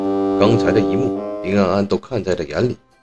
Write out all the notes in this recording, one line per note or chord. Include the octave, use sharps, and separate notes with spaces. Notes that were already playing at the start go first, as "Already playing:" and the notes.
Already playing: G2
G#2